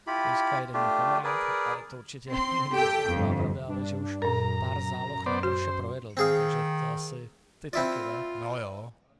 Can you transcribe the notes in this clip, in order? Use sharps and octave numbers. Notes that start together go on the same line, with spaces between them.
E4 F4 G4 B5
A3 D4 F4 G4
G#4 A#4 B4 D5
C4 C6
G4 A4 G5
G1 F2
G2 D4
F#2 A#2 A#4 A#5
B3 C5 D5
F#4 C5
D#3 C4 G#4 F5
C4 E4 F4 D5